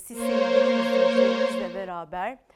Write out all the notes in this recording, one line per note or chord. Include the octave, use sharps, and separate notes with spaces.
A#3 C5 C#5